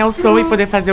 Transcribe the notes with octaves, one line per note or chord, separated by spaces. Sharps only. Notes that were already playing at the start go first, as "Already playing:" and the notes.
F4
F#4
E4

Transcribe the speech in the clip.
eu sou e poder fazer